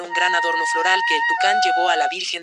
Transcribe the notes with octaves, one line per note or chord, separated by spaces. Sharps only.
A#5
F#5
F#5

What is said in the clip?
un gran adorno floral que el Tucán llevó a la Virgen